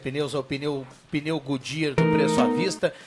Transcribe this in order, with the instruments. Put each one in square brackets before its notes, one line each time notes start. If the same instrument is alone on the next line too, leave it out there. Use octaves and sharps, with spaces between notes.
[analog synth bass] E3 [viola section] A3 D#4 [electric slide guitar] A#4
[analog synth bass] B3